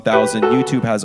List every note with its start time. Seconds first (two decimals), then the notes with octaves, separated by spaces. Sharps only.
0.13 G4 B4
0.42 F#4 A4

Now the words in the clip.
thousand. YouTube has